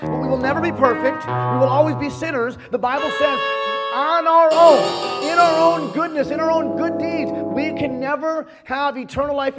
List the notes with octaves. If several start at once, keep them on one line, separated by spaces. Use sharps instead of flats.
D#2
G#2
D#4
B2
A4 C#5
D#3 G3 C#4 E4
D#3 F3 G3 D4 F#4 G#4
G#4 F#5 G5
C3 B3
C#5 A5 C6
B1 E3 G4 C#5 G#5
G#2 E3 C#4